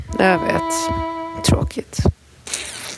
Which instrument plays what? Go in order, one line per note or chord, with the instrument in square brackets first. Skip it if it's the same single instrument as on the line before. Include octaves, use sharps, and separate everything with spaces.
[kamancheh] E4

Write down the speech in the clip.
Jag vet. Tråkigt.